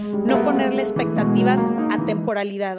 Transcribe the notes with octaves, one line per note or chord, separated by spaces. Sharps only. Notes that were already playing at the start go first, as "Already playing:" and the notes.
Already playing: G#3
G3
A#3
A3 B3
G#3
G#3
E3
B2 G#3
F#3
A#3
D#4
E3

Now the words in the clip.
no ponerle expectativas a temporalidad.